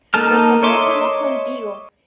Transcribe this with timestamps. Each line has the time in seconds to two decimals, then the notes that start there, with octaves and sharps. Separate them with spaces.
0.14 A#3 D#4 A4 A5 F6
0.63 C#5 D#5 E5 C6 D6